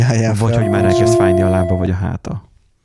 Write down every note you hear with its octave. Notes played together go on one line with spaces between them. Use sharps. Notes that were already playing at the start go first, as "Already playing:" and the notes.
F4 E5